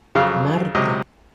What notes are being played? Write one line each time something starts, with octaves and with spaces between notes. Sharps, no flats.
F2 C#3 F#3 F5
C#2 C3 F#3 D#5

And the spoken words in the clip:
Marte,